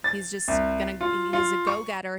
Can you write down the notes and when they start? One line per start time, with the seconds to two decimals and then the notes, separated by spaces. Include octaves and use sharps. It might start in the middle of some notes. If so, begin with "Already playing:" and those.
0.04 A6
0.48 C2
1.01 F4
1.33 F4
1.67 C#6